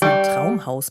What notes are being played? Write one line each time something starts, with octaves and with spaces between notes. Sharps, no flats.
G3